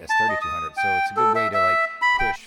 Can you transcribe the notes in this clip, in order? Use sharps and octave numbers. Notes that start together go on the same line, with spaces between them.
A5
D#5
D#6
G5
A4
E5
E5
B5
G5